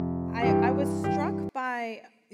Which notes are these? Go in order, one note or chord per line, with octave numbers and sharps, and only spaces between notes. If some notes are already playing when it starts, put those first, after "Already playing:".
Already playing: F2 C3 F3
G2 E3 G3 G4
G2 E3 G3 G4